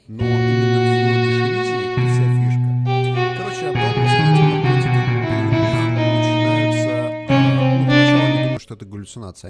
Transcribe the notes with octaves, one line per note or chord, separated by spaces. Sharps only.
A#2 F#4
B2
G4
F#4
F#4
A#2 G#4
B2
G#4
D#3
G4
D3
C3 F#4
B2
F#4
A#2
E4
A2
A#2 E4
A2
A#2
D#4
C3 C#4
C4
D4
D#4